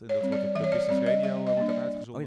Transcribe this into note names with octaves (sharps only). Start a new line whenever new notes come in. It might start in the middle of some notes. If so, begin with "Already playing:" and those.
C#5
G3 C4
D5
E3 E5
C#5
D5
G3 C4 D5
D#5
G3 E5
D#5
A#3 D4
D5